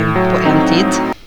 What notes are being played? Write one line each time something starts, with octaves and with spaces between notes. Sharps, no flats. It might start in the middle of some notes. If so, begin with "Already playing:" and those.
Already playing: A2
F#3
C4 D#4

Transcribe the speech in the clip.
på én tid.